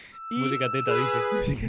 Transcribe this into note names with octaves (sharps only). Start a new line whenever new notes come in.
E6
G#4 B4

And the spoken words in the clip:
música teta, dice.